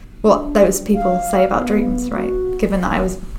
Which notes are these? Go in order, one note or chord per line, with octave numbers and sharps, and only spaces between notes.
D4
G3
F5
B3
F#4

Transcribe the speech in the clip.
what those people say about dreams, right? Given that I was